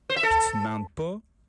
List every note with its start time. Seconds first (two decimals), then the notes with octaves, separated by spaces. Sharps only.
0.09 C5
0.16 E5
0.23 A4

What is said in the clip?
puis tu demandes pas